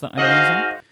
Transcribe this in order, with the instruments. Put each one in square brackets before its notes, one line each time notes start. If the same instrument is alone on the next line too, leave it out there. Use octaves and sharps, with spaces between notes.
[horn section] G#2 F#4 F5 [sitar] C5 D#5